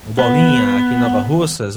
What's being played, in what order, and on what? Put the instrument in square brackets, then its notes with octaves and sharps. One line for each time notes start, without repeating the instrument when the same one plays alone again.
[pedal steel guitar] B3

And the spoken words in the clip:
o Bolinha, aqui em Nova Russas.